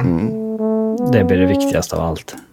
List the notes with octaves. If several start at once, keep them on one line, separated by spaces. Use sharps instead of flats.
A3
A3
B3
C#4